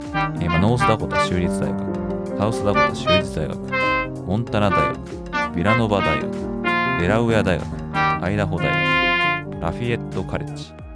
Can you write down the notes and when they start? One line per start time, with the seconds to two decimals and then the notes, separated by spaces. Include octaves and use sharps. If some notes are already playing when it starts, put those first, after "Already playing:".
Already playing: D4
0.14 D#3 G3 G4
0.36 A#3
0.47 F4
0.57 D#2
0.79 D3 G3 G4
1.01 G3
1.11 D4 D5
1.23 G3
1.44 G2
1.66 G2
1.88 F3
2.09 G3
2.30 C4
2.52 G4
2.74 D2 D4 D5
2.95 C3
3.06 D#4 D#5
3.17 G3
3.39 G3
3.61 C3
3.72 C4 C5
3.82 D#4
4.04 C3
4.26 C3
4.47 C3
4.69 D4 F4 D5
4.91 F3
5.12 F3
5.34 A#3 D4 D5
5.56 A#3
5.66 C4 C5
5.77 A#3
5.99 A#2 D#4
6.21 G3
6.42 A#2
6.64 F3 F4
6.85 C3
7.08 A#3
7.29 D#2
7.50 D#2
7.72 D#2
7.93 D#3 G3 G4
8.15 D#3
8.36 D#3
8.58 C4 F4
8.80 C4
9.02 F3
9.24 D3
9.45 G3
9.66 G3
9.88 D3
10.10 D3
10.31 D3